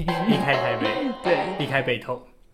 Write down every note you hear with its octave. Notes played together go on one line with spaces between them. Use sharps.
B4 C5 G5 G#5
D#4 G#4 G#5
F#4 C5 C#5 E5
C4 B4 C5
D#3 G3 G#4 A#5
A3